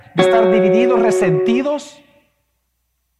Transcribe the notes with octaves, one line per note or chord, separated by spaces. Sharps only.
F#4 C#5